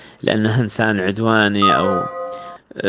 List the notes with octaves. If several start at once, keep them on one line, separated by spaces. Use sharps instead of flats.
D#6
F5
C6
C5
F5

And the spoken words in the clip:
لأنه إنسان عدواني أو